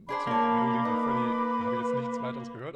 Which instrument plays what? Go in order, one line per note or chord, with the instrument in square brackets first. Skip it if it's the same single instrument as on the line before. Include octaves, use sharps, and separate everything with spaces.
[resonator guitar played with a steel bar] D4 G#4 C5 [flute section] B5 D6
[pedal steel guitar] A#3 [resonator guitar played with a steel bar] D4 C#5
[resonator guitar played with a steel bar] D#4 [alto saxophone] B4